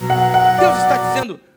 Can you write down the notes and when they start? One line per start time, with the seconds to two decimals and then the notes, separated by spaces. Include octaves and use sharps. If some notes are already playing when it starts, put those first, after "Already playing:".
Already playing: B2 F#3
0.10 F#5
0.34 F#5
0.58 D5